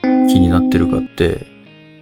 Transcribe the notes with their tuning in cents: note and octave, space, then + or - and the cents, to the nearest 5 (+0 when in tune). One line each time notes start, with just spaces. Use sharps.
C4 -25 D#4 +0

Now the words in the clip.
気になってるかって、